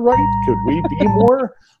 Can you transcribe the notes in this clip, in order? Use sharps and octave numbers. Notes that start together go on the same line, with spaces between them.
A#1 A2 G3 A#5
A2 G3 A5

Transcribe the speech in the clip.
right? Could we be more?